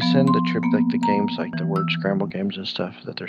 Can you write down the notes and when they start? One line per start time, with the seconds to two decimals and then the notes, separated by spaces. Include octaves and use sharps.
0.01 F3 B3
0.27 C6
0.63 A#3 B3
1.03 A#5
1.53 E3
1.76 E6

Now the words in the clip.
send the trip like the games like the word scramble games and stuff that they're